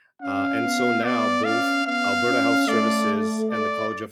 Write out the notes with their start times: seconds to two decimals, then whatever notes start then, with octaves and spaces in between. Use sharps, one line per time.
0.21 C#4 F5
0.64 B3
1.04 B3 D5
1.45 C#4 F5
1.86 B3 F5
2.28 C#4
2.68 A3 D5
3.50 D5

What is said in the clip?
Uh, and so now both Alberta Health Services and the College of